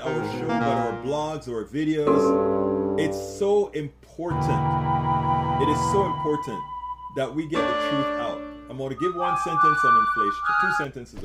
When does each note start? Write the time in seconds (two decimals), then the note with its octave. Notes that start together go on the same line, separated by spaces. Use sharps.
0.06 D#3
0.20 G#2
0.32 B2
0.49 A#3
0.60 A#2
2.07 G2 C#4 F#4 A4 A#4
4.30 E2 B2 D3 A#3 G5 B5
7.55 A3 D4 C#5 D5 D6
8.98 D#6
9.19 G5 G#5 D6
9.57 D6 F#6
10.43 G#5 D#6 F6 F#6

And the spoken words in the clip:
our show, but our blogs, our videos. It's so important. It is so important that we get the truth out. I'm going to give one sentence on inflation, two sentences